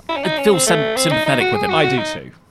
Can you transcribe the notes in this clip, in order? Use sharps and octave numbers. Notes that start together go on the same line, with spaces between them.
E4
C#4
D#4
C#4
C4
A3
C4
D#4
D#4
F#4
G#4
F#4
F#4
D#4